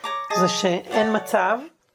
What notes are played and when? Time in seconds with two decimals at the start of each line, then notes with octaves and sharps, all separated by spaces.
0.04 C#5 A#5 D6
0.30 G#4 D#5 A5 D#6
0.91 A4 C#5 D5 F#5